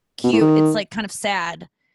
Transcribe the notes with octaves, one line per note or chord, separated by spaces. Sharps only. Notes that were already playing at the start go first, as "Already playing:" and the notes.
B2
A2
D#3